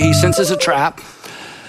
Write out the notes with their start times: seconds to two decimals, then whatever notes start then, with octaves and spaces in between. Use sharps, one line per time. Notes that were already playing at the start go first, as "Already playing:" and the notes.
0.01 G2 D3 E5
0.37 C5
0.45 D5
0.60 C5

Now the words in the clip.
He senses a trap.